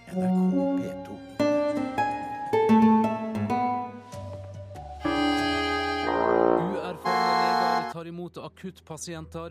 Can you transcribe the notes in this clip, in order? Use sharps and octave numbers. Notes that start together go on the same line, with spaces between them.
F#3
C#4
D4
C4
G#5
A4
A3
A3
E5
G#2
B3
D4 E4 G#4 C#5 G5
A#1 G5 A#5
A#3 F#4 A4 G#5 C6